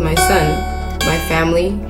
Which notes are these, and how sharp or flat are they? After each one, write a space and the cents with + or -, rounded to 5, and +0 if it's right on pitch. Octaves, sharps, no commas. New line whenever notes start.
F#4 +0 F#5 +45
C#5 -25 G5 +0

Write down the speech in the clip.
my son, my family,